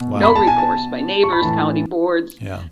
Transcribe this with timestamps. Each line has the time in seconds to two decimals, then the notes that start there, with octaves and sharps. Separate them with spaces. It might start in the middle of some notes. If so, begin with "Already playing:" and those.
Already playing: B2
0.23 B5
0.35 A5
0.47 G#5
0.58 A5
1.23 C#6
1.32 B5
1.42 A2 E3 A5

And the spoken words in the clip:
Wow. No recourse by neighbors, county boards, yeah.